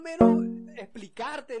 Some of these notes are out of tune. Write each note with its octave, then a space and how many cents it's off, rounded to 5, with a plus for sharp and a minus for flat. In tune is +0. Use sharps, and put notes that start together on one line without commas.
F#3 +0 A#3 -25